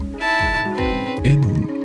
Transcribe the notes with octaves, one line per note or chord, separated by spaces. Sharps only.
E4 A5
C4 B4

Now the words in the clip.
円